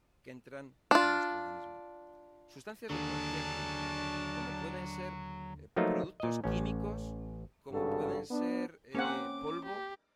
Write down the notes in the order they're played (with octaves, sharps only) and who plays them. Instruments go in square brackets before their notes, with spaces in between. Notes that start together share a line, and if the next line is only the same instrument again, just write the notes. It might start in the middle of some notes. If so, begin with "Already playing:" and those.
[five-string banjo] D4 F4
[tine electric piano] D#2 D3 [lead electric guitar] F#3 G#4 [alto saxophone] D4 [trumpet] A5
[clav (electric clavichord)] F3 F#3 A3 A#3 D#4 F4
A#2 D#5
A1 C#4
[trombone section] G#1 G2 C#3 F#4 A4
B3 D4
[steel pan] A#3 C4 F#5 [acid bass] C#4 [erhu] D6
[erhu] G4